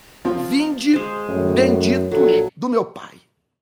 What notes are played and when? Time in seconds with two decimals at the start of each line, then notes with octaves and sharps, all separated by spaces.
0.25 F3 C4 F4
0.93 G#3 C5
1.29 F#2 A2
2.11 A#1 F#3 A4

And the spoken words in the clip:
Vinde benditos do meu Pai.